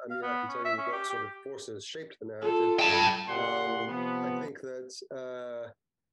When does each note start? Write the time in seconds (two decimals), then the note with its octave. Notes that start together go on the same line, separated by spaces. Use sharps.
0.11 F5
0.22 B3
0.49 C#4
0.65 E5
0.78 C#4
0.92 G4
1.10 G4
2.42 F4 A4
2.79 G5 A5
3.28 A#2 C#3 G4 F#5 C6
3.87 C3 F3 B3